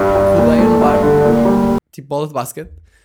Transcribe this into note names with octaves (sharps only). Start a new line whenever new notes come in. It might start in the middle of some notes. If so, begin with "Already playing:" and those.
Already playing: G2 G3
G2
A#2
A3
G2
D3
A#2
G3